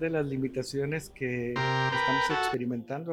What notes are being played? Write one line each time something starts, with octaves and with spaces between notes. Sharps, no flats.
C3 G4 A#4 C6
A#4 B4 G5
F#4 A4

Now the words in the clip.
de las limitaciones que estamos experimentando